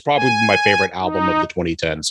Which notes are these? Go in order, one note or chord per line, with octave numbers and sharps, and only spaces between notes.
G#5
D#4